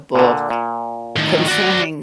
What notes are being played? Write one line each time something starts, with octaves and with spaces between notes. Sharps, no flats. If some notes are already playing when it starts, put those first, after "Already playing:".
A#2 D3
A#2
A2 D#3
F#4 D5